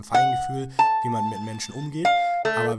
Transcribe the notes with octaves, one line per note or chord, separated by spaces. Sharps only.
F#5
A5
F5
A3